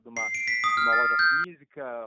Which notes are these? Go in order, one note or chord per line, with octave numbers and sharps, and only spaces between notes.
C7
D7
B6
D#6
F6
A6
G6